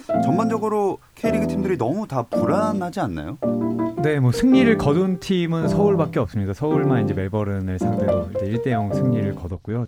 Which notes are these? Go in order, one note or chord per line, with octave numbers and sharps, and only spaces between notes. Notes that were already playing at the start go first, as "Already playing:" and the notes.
E5
A#2 F3 A3 C4 F5
E2 E3 G3 D4 E5
G2 F3 A#3 D4 D5
A#2 G3 A#3 D4 D5
E4
E4
F4
A#4
G2 E3 A3 D4 G4
G2 E3 G3 D4
D3 F3 C4 G4
G2 F3 A3 D4 F4
C5
D5
C5
A#4
F5
G2 D3 G3 C4 D5